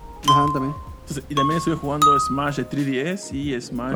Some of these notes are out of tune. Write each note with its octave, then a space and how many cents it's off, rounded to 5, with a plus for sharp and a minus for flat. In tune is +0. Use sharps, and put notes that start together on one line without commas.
C6 -10
C#6 -25
D#6 +15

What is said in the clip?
Ajá, también. Entonces, y también estuve jugando Smash de 3DS y Smash.